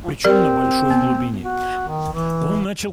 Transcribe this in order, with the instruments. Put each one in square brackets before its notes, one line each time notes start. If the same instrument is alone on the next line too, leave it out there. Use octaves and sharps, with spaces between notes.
[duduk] C4 [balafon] G4 A#4 D5
[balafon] B3
[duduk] F#4
D#3
E3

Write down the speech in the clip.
причем на большой глубине. Он начал